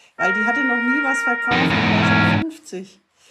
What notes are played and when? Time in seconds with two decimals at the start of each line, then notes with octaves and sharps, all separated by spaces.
0.20 A#4
1.52 F2 D#3
1.70 E2 G#2
2.01 C#4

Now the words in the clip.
Weil die hatte noch nie was verkauft und war schon 50.